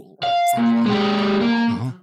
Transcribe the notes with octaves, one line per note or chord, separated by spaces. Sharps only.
F5
A#2
G#3 G4
A#3